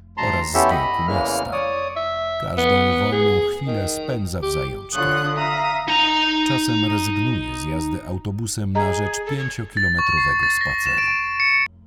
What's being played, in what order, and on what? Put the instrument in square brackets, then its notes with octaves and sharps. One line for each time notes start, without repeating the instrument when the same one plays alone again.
[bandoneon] D2 A5 A#5 C6
B3 C#4 E4 G4 A4 E5
D#5 B5
E2 C#3 E3 G#3 A#3 F6
C#5 D5 D#6
[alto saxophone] E5
B3
G#4
D#3
G4
[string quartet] D3 F4 C#5 D#6 F#6
E5 F5 A#5 D#6
[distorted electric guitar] D#4 A#5
[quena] G#4 [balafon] D#5 A#5
[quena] A4
G#6
[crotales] A6
C#6
C7
A6
A#6
E7
D7
C#7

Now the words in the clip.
oraz zgiełku miasta. Każdą wolną chwilę spędza w zajączkach. Czasem rezygnuje z jazdy autobusem na rzecz pięciokilometrowego spaceru.